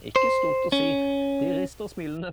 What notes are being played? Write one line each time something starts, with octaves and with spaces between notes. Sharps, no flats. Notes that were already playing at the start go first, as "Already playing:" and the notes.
C5
C#4